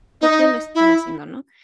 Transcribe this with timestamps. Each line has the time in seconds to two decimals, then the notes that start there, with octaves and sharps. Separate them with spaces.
0.21 D#4
0.75 E4